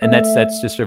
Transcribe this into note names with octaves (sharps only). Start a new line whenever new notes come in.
A3 E5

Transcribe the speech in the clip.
and that's that's just a